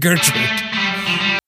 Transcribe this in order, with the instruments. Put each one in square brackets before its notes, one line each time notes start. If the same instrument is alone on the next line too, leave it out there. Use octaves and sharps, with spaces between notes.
[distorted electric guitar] G3
A3
A3
A3
G3
F3
G3